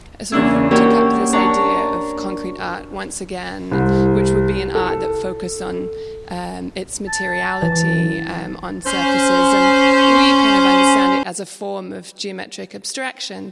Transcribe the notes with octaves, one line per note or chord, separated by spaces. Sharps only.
E2 C#3 A#3 D4 E4
A#3 D#4 F#4 G4 A#4 C#5
D4 A#4 C#5 A5 A#5
C2
A4
A5
E3
C#4 C5